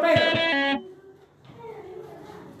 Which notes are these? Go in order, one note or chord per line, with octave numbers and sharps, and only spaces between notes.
E4
E4
C#4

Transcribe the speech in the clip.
Pedro.